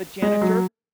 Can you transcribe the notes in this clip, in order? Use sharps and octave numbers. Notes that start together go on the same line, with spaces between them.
G#3
F#3